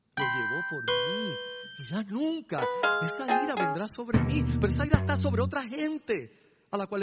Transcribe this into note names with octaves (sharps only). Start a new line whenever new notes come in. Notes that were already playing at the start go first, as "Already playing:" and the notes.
G5 B5 C6 G6
B4 C6 C#6 G7
B3 B4
G#3 F5 C6
C4 F4 G#4 G5
C#4 G#4
D#2 B2 D3 A#3
F#2